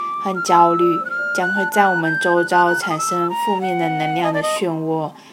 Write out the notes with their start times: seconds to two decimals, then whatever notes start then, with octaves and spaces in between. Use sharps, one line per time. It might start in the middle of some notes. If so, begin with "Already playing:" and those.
Already playing: D6
0.35 F6
0.47 E6
1.05 F#6
1.10 F6
1.42 F#6
1.72 F#6
2.03 G6
2.36 F#6
2.51 F#6
2.66 F#6
2.82 F6
2.90 D#6
2.98 E6
3.30 A#5
3.61 F#5
4.24 D#5
4.34 D5
4.42 D#5